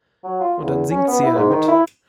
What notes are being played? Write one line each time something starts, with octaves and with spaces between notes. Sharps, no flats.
F#3
F4
E2
C#4
B3
E4
G#2
D#3
E4